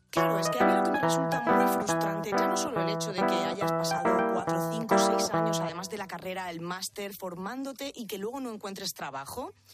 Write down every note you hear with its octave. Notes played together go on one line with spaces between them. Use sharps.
E3 C#5
D#5
G3 B3 E4
G#5
E3 A#5
G#5
G3 B3 E4
G5
E3 G#5
G3 B3 E4
E3
G3 B3 E4
E3 E5
G5
G3 A#3 E4
G5
E3
G3 A#3 E4
E3